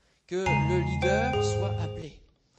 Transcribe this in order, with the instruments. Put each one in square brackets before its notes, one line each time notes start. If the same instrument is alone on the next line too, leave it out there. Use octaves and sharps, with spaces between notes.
[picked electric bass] E2 C#3 G#3 [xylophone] G#5 A#5 C7
[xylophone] C5 G5
[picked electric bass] D#1 G#2 [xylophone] G#4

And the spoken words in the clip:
que le leader soit appelé.